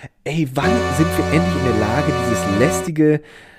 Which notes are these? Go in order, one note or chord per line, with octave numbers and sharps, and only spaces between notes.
F2 F#4 D5